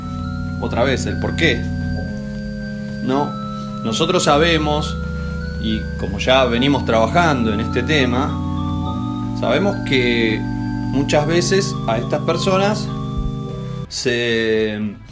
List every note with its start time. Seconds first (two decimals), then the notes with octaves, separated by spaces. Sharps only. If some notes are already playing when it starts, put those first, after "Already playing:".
Already playing: F2 D3 F#3 B3 E6
0.24 F6
0.82 F#6
1.10 G6
1.96 C#3 F3 G#3 G6
3.12 E6
3.68 E6
4.26 D2 C#3 E3 G3
4.84 F6
5.41 F#6
5.69 G6
5.99 G#6
6.27 F#6
6.56 F2 D3 F#3 B3 D4 F#6
7.13 E6
7.71 F6
7.99 D#6
8.29 C#6
8.57 D6
8.85 A#2 G3 B3 D4 D#6
9.43 F6
9.72 G6
10.01 G6
11.15 C3 D#3 G#3 C4 C#6
11.73 D6
12.02 C#6
12.30 C6
12.59 C#6
12.87 D6
13.45 C3 E3 G3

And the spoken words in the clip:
Otra vez, el por qué. ¿No? Nosotros sabemos, y como ya venimos trabajando en este tema, sabemos que muchas veces a estas personas se